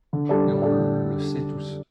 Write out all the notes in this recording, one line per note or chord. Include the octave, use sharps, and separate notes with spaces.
D3
G3 D4 A4 D5
D3
G3 D4 A4 D5
D3